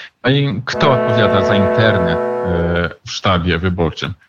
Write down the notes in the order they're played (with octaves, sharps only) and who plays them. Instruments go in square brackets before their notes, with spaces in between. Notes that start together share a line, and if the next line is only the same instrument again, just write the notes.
[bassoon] B2 [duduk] A3